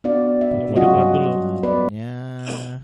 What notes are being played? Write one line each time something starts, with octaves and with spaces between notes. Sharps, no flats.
B3 D4 F#4 D5 F5
E5
F#3 C#4 F4 F#4 D#5
B3 B4 D5